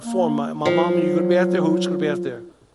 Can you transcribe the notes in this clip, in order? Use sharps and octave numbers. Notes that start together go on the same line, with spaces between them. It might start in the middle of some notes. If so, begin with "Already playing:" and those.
A#3
F3 F#3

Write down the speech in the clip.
form. My, my mom and you're going to be out there? Who's going to be out there?